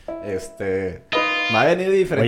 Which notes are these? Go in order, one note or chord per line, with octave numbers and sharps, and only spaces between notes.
E4
D#4 F4 B4 D#5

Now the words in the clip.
Este, va a venir diferente.